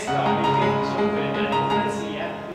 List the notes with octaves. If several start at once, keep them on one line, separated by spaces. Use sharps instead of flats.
C#3 F#5
G#3 A#5
C#3 A#5
A#5
G#3 B5
C#3
G#3
C#3
G#3
C#3 A#5
G#3 A#5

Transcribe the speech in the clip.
storiche sono quelle della democrazia, il